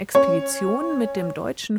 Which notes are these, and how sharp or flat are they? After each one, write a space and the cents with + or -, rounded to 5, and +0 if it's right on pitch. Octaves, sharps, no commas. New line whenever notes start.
C#4 -20 C#5 +0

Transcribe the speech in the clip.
Expedition mit dem deutschen